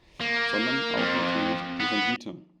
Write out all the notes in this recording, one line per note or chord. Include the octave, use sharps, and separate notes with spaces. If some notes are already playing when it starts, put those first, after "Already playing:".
A#3
F2
B3